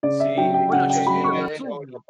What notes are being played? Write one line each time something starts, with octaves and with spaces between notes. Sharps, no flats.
C#3 D5
E5
F#3 G5
G5
C#3 F#5
G5
F#3 B5
C#6